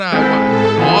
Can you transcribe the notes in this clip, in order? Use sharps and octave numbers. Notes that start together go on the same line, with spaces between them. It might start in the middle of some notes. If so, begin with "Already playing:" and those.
G#3 C4 E4 G#4 A4
A4
E3 B3 F4 G#4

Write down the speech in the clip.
agua, no